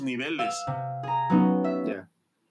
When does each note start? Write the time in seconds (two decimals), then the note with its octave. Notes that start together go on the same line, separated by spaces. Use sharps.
0.39 F5 E6 E7
0.67 C3
1.03 G#4 A#5
1.30 F#3 B3 C#4 D#4
1.64 E5